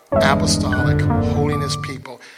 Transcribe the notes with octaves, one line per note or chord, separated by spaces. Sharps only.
G1 E2 G2 G#3 D4 C#5 E5
G#1 F2 D3 F#6
A#3
D6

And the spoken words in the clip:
apostolic, holiness people,